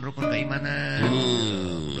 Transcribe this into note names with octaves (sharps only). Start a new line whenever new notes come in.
D#2 D4 D#5
B2 F#3 C4 C#4 E4 A4